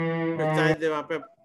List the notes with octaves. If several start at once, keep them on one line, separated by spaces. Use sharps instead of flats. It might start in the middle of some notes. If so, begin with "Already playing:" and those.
Already playing: E3
D#3